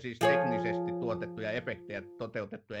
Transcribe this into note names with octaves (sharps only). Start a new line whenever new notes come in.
F3 G#4 C#5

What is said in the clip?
siis teknisesti tuotettuja efektejä, toteutettuja